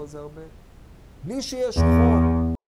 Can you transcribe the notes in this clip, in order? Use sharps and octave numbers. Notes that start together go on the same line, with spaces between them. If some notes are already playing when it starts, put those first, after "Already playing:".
E2